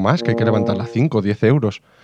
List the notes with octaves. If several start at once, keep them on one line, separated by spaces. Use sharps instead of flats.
A#2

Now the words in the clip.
más, que hay que levantarla 5 o 10 euros.